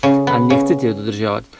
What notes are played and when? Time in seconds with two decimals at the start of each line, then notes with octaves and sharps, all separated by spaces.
0.03 C#3
0.27 B3
0.50 C#3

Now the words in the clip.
a nechcete ju dodržiavať.